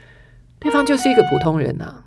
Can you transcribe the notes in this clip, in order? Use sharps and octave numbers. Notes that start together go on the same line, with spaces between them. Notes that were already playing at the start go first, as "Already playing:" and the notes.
A#4
F#5